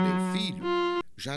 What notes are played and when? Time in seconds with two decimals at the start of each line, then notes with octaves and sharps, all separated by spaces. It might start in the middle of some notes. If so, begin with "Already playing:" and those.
Already playing: F#3
0.63 F4